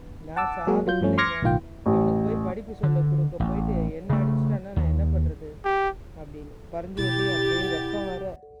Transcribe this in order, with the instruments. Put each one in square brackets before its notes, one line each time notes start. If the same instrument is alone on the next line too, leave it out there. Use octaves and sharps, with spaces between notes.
[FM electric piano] F#5 A5 D6 E6
F#3 G#3 A#3 G#4 C#5
F#3 F4 G6
G2 F3 A3 C#4
C6 D6 F6 G#6 A#6 C#7
B1 A2 D#3 F4 G5
[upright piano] A1
[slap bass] D3
A1
C#3 A3
D#2
[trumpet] G4
[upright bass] B2 A3 [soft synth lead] E4 [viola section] G4 [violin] A6